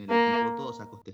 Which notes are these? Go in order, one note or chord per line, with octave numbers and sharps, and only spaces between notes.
A#3